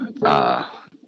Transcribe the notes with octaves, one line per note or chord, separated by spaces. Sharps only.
C#3